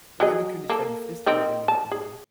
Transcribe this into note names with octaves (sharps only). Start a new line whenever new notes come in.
F#3 G#4 D#5
A#3 A4
C4 D#4 A#4
A5
G#4